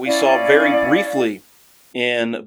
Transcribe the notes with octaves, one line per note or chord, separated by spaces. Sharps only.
C#4 E4 D5 F5